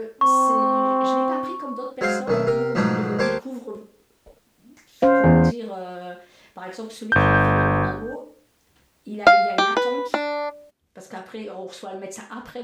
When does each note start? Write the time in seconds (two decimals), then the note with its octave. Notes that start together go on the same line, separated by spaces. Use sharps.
0.21 C4 C#6
2.01 F#3 G#3 C5 F5
2.28 B1 D#3 A3
2.47 C3 A#4
2.75 G#2 B2 F3 F#3 D4 D#4
3.19 D#2 C5 C#5 A5 D6
5.02 C#4 C5 F5
5.24 E2
7.12 G1 G6
9.27 F5
9.58 G4
9.77 B4
10.14 D4